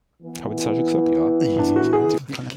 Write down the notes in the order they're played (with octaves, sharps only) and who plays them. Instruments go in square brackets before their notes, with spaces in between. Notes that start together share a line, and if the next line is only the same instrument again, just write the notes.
[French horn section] E3 B3 E4
[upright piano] D4
F#4
G#4